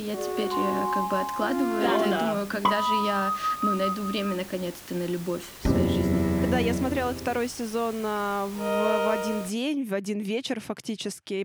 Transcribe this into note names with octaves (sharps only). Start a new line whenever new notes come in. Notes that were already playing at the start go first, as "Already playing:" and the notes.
F#4 G#4 D5
G#5 C6
F4
C#4 F#4 G4
B5 D#6
F#1 E2 C3 F#3 E4
A#4 D#5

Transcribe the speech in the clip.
я теперь э, как бы откладываю это, думаю, когда же я ну, найду время наконец-то на любовь в своей жизни. Да, я смотрела второй сезон а, в, в один день, в один вечер фактически, и